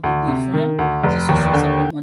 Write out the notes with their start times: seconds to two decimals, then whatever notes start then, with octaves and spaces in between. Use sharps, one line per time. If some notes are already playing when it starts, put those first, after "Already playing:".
0.03 D2
0.28 C3
0.54 D#3
0.79 D2
1.04 F1
1.29 D#2
1.53 D3 G5